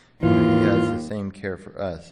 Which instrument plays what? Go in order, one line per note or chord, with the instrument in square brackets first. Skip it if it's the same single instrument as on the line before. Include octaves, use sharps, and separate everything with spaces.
[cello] D#2 [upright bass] G#2 [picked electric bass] E3 [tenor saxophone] F4